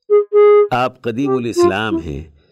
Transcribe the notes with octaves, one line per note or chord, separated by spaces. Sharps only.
G#4
G#4
G4
F4
E4